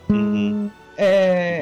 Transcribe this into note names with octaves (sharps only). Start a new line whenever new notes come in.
G#3